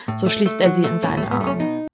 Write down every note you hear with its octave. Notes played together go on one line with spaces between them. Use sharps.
A2
A3
A3
F#3
A3
A2 C#4
A3
A2
B3
A3
C#4
B2 D#4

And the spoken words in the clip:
So schließt er sie in seinen Arm.